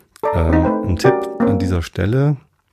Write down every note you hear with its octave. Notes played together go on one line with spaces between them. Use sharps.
A4 D5 A#5
C4 D#4
A3 B4 C5 G5
C#4 F#4 G4 A#4 D5
A#3 C4 C#4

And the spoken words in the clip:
Ähm, ein Tipp an dieser Stelle,